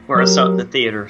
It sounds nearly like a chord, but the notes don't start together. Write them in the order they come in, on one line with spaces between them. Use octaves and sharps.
F#3 A#4 G4